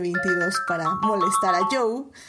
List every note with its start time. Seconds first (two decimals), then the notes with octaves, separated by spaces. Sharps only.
0.14 C#5 F5 F6 A6
0.28 F6 A6
0.41 F6 A6
0.54 E6 G6
0.68 D6 F6
0.85 C#6 E6
1.03 A5 C#6
1.21 C#6 E6
1.34 C#6 E6
1.48 C#6 E6
1.60 A5 C#6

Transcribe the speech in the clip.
22 para molestar a Joe,